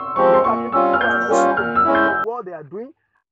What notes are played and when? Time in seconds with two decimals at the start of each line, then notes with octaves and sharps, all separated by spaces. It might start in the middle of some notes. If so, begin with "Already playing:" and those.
Already playing: C6 C#6 E6
0.16 F3 G#3 C4 G4 C#6
0.34 C6
0.44 A#2 C#6
0.72 G3 C#4 F4 E6
0.93 F6
1.00 A#2 G6
1.29 G3 C#4 F4
1.57 A#2 F6
1.75 E6
1.84 G#3 C#4 E4
1.95 G6